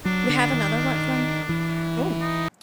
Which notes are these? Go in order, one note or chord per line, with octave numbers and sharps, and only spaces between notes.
F#3 D4
D3
D#3
E3
D#4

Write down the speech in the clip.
we have another work one. oh